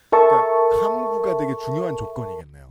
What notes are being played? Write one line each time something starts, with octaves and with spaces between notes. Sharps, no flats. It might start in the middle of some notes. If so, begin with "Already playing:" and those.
A4 A#4 E5 A5 C#6